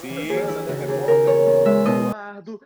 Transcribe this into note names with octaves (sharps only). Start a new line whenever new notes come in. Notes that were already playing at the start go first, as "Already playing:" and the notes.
E3
D#2 G#4
E3 E4
C#3 F#4
D#2 G#4
C#3 A#4
E2 C#5
E2
G#3 E5
B2 D#5